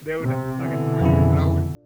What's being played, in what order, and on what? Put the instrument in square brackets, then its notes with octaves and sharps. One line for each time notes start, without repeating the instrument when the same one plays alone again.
[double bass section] C3
B2 D3 E3
[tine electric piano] F2 C#3 E4